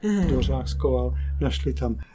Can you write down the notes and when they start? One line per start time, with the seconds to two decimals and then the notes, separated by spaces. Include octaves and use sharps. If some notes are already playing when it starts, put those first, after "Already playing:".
0.22 F#2
0.36 C#2